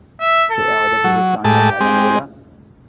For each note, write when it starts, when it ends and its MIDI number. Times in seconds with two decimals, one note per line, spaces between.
0.21 0.46 76
0.51 1.16 69
1.04 1.35 54
1.44 1.70 45
1.44 1.70 56
1.44 2.16 67
1.44 1.70 81
1.81 2.19 56
1.81 2.19 60